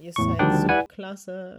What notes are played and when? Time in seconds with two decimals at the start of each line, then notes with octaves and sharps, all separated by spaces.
0.16 E2 A2 C#6
0.39 D2 D#3 F3 G3 D4 G5
0.69 E4 B4 D5 F#5 G#5